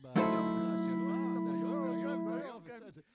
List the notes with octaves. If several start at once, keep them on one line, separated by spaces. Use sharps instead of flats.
F#3 A3 D#4 E4 A4 C5